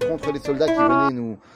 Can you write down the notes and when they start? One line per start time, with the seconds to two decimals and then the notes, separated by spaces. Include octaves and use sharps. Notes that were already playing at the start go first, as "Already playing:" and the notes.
0.01 B3
0.23 C#4
0.45 D4
0.68 E4
0.78 D4
0.89 C#4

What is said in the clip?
contre les soldats qui venaient nous,